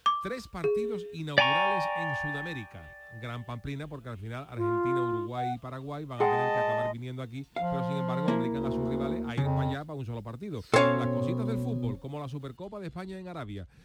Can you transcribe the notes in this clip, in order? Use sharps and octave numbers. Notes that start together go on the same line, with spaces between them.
D6
G#4
D5 G5 G#5 A#5 C#6
F4
F#5
G#3 G#4 D#5 F#5 G5 A5
F3 F5
A#3 E4
D2
F2 C#3
B2 C4 C#4 A4 C#5 F5